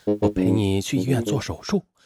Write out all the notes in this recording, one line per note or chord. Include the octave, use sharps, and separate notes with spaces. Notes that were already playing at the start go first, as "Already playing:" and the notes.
G#2
G#2
F#2
F#2
F2
A#2
G#2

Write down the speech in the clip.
我陪你去医院做手术，